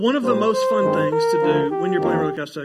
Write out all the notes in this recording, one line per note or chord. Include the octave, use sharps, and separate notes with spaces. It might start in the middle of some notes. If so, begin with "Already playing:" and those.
A#2 G3 A#3 C5
C5
G2 D#3 G#3 C4
A#4
D2 D3 F3
G4
F2 D#3 A#3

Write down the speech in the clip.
one of the most fun things to do when you're playing roller coaster